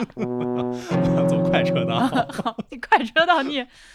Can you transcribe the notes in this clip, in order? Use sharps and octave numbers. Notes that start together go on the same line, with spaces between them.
B2
C3 D#3 F3 C#5